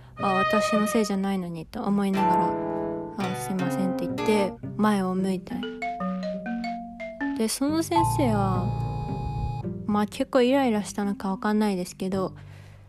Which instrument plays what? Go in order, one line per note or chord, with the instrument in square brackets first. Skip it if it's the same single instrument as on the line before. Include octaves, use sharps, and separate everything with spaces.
[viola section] D#5
[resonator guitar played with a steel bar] A2 D3 A5 [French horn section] E3 G#3
[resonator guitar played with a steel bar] B2 B3
[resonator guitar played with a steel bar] C#3 [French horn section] C4
[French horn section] A#3 [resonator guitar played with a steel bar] D4 G#4
[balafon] B3
A4
F5
F#3
D#5
A#3
F5
E5
C#4
[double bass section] A#1 [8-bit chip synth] A#2 D3 G#5 [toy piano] A5 C6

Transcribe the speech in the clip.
あ私のせいじゃないのにと思いながらあすいませんって言って前を向いて。でその先生はまあ結構イライラしたのか分かんないですけど